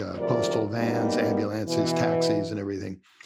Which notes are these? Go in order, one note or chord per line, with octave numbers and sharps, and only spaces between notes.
D2 G#2 C3 F3 A#4 D5
F#2 B2 G3 A#3 B3 D#4
B2 E3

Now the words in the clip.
uh, postal vans, ambulances, taxis, and everything.